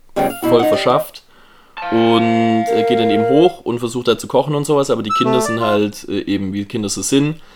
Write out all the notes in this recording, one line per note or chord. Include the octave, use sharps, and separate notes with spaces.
F2 C#3 G3 B3 C#4 G5
F5
B2 E4 F#4
D#4 F#5
G4 D5 D#5
D#3
F5 A5
A#4
E6
A3
D5
F4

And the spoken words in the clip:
voll verschafft und äh, geht dann eben hoch und versucht da zu kochen und sowas, aber die Kinder sind halt äh, eben wie Kinder so sind